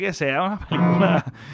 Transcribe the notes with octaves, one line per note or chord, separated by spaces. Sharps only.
B2 D3 F3 B3 D#4